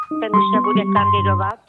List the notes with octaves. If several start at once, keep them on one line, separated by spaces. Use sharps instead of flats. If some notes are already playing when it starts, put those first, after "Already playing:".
Already playing: D#6
D#4
G3 C6
B3
C#6
G3
G2 C6
G2